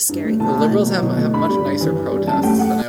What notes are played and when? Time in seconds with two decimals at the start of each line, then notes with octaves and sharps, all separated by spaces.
0.09 G2
0.24 A3
0.40 B2 A5
0.55 A3
0.71 B2
0.86 F#3
1.03 B2
1.19 A3
1.34 G2 B5
1.50 G3
1.65 G2
1.81 E3
1.96 G2
2.12 G3
2.27 F#2 A5
2.43 A3 G5
2.59 F#5